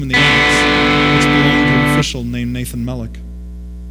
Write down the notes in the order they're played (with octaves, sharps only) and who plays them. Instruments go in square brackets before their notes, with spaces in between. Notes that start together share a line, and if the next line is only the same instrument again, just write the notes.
[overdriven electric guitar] D3 B3